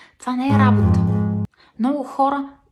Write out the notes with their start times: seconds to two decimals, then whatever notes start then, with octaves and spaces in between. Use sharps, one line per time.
0.50 G#2
0.79 F2
1.08 G#2